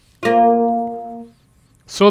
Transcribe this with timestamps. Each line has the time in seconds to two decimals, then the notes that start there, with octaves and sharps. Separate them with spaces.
0.23 A#3 F4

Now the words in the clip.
So